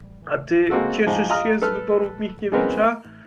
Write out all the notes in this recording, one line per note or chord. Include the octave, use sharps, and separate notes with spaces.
G#3 A#3 C4 F#4 A4
G#2 F3
F4 D#5 A#5 D#6 F6
A4 B4 F6
C#3 E3 G#3 B3 C4 A#4